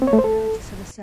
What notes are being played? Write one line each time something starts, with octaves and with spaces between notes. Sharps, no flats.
C4
C#5
A3
C5
A4